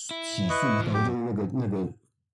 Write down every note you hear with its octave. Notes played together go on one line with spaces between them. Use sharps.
E4
B4 D#5 C#6
E3 F3
F#2 G4 D6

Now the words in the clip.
起诉方就是那个那个